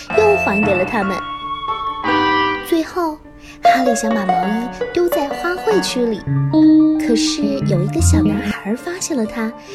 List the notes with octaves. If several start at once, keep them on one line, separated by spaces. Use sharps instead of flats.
F2 F4 E5 E7
C2 G2
C#6 F6
A4
G#2 B3 G4 B5
F5
C#5
F#4
F#5
F#3
B4
D5
B3
B3
F#3
C#3
D#4
G#3
D3
F2
D#4
G#3